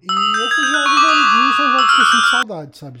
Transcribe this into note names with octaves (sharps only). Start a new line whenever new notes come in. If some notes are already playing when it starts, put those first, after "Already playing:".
E6
D#6
G6
G#6
G6
F#6
C#6
D6
D#6
E6
F6
F#6
G6
F6